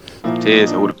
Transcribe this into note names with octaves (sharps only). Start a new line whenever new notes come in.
A#2 F3 A#3 E4
D#4
D#4
D4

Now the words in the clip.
Sí, seguro.